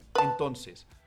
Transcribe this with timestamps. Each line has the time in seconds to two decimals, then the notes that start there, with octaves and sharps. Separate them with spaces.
0.15 B4 A5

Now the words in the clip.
Entonces,